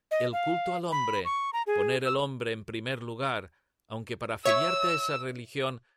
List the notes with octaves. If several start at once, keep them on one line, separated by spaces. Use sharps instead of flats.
D#5
F5
B5
C#6
A#5
G#4
E6
C#5 E5 C#6 E6